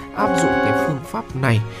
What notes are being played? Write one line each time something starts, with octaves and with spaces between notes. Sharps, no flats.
C4 C#4 G4 C#5 F#5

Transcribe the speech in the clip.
áp dụng cái phương pháp này